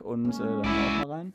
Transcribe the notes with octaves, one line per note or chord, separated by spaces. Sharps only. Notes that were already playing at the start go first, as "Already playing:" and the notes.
G#3 A#3 C#4
C2 E4 F#4 D5